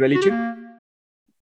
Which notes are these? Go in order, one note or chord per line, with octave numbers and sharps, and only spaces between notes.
F#4
G4
A#3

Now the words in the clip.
Belichick.